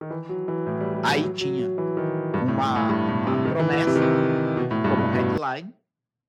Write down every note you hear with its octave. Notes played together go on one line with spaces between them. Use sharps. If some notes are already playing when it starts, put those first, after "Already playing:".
D#3
E3
F#3
E3
A2
G3
G3
F#3
F#3
F#3
F#3
E3
D#3
G2
A2
A2
A2
G2
A2
C3
D#3
E3
E3
C3
D#3
C3
B2
A2
G2
G2
B2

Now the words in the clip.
Aí tinha uma, uma promessa como headline